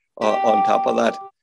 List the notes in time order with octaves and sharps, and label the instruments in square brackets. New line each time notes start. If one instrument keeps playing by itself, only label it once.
[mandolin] G4